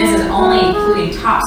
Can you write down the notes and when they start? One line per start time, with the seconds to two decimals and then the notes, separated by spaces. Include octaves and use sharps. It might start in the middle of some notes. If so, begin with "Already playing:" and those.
Already playing: E4
0.38 F#4
0.74 G#4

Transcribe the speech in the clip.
this is only including top